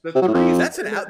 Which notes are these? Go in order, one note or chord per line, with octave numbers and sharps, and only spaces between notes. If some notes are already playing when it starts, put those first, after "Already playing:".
C3
F#3
A2
F2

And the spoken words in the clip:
The threes. That's an out.